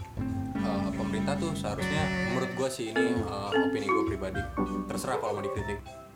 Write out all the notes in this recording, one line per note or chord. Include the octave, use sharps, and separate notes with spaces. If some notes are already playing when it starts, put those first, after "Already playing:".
G1 A2 C4
F#1 G3 A3 C#4
G3
F#3 D5
C4 A4
C4 C#4 A4
E4 F#4
D2 B2 F5 G6
F#3 G3 B3 D4 C#6
G#4 A4 B4
G4 C5 C#5 C#6
G#2 A#5 A6